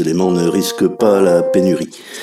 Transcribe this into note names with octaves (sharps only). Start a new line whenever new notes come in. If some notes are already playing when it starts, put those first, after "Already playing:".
A#3
B2
C4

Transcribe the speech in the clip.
éléments ne risquent pas la pénurie.